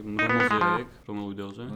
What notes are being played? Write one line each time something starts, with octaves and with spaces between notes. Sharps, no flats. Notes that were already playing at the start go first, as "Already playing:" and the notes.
D#4
B3
B3
G#3
F3